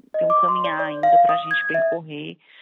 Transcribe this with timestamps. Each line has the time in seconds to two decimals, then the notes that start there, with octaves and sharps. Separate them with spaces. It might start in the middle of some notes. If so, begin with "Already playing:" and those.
0.14 D#5
0.30 D6
0.48 C6
0.64 D5
0.80 D5
1.03 F5
1.29 D#6
1.51 G#6
1.74 E5